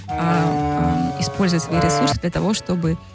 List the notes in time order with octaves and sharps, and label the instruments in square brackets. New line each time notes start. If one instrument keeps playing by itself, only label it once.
[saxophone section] D#3 [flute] F#5
[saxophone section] D3 [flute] F#5
[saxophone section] C#3
D#3
[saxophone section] D3 [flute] F5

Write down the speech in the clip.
а эм, использовать свои ресурсы для того, чтобы